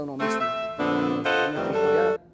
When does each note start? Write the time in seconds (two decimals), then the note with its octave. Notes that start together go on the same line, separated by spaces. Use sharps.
0.20 A3 C4
0.39 E5
0.78 F2 A#2 D3 B3 C4 D4
1.24 F4 A4 B4 C5 D#5 F#5
1.56 F2 D#3 E3 G3 A3 C4
1.73 F#2 G3 F#4 A4